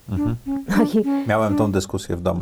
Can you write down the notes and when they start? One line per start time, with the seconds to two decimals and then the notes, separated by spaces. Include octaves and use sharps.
0.16 D4
0.46 C#4
0.75 D4
1.04 C#4
1.48 D4